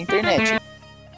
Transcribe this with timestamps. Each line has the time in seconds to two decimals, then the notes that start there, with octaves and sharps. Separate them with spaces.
0.09 G4
0.24 F4
0.38 A3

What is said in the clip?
internet.